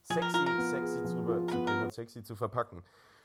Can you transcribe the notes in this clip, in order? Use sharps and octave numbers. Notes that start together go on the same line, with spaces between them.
F3 G#4
A#4
F4 A#4
A#4
B3
G#4
F3
F4
A#4
B3 B4
A#4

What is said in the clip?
Sexy, sexy drüber zu bringen und sexy zu verpacken.